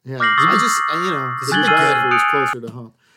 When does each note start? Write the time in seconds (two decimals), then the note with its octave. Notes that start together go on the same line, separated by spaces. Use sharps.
0.20 D6 F6 G6 A#6 C7 F#7
0.38 C#6 D#6 E6 A6
1.52 G#5 F#6 G#6 A6 F#7 G7
1.67 G#5 E6 F6 A6 C7 D#7
2.11 D#6 F#6 G6 C#7 D7 F7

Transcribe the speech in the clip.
Yeah, You'd I just I, you know, it'd you'd be be better good. if it was closer to home.